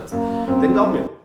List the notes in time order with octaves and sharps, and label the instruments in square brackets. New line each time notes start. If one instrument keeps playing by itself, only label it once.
[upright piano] F#2 [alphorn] A#3
[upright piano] F#2 [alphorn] C4
[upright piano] G3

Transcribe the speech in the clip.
hast. Denn glaub mir,